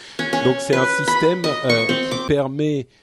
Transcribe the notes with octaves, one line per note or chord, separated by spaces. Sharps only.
C#4
C#4
B4
B5
D#5
C#6
C4
D6